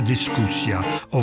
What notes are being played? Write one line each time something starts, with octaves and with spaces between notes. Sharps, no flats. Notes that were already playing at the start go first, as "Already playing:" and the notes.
Already playing: C#3 F#3 D4 G4
C#3 F#3 A#3 D4 G4
D#3 G#3 C#4 F4 A4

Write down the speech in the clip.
dyskusja o